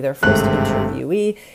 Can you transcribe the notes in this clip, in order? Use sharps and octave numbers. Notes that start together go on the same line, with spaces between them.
G1 D#2 G#2 C3 A3 F#6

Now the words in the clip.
their first interviewee.